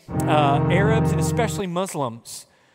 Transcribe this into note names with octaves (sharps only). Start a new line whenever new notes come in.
F2 C3 D#3